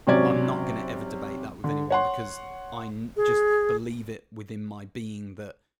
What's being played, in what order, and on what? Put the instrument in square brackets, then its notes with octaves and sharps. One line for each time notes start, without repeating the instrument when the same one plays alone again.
[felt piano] G#1 C3 F#3 C#4 D5 G#6
D3
C#5 F#5 C6
[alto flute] G#4